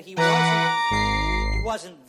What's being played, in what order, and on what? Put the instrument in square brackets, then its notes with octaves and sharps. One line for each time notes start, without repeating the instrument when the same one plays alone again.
[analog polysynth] E3 B4 F#5 [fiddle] A#5 D6
[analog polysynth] G#1 C7